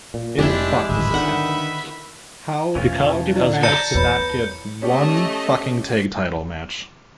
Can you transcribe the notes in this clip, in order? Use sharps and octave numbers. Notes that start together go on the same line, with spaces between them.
A#2
F1 G#3 D4 E4 G4
D1 G#1 B4 E5 B5
D3 D#3 F#5
E2 B2 E3 C#4 F4
A5
E4 D5
A5 A#5 G6 C#7
E2 B4 C#5 B5
A3 C#4 G4 D#5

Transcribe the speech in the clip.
in the fuck does this happen? How Because- how did they because manage to not get one fucking tag title match